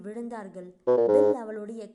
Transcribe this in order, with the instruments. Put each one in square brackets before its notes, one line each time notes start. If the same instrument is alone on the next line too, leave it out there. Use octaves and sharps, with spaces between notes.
[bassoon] B2
A#2
G#2